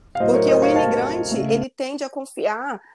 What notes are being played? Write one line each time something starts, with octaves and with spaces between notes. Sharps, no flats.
F5
A2 F#3 A3 C5 D#5
A#4 C#5
C5 D#5
C#5 F5
F5 A5
C#3 A3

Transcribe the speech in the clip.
Porque o imigrante, ele tende a confiar